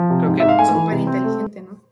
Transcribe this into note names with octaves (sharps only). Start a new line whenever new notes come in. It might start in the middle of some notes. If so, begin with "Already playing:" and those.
Already playing: F3
C3
G#2
G#2 E5
F5
A3 G#5
E3
C3
C4
A3